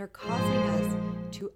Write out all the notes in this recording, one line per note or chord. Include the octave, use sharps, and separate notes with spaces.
A#1 G#2 F3 G#3 C5